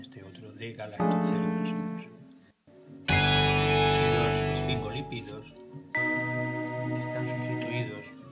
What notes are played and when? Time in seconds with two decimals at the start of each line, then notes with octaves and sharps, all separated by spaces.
1.00 F3 G#3 A3 C#4 D4 G#4
3.09 G1 E4 A4 B4 G#5 C7
5.95 B2 D#4 B6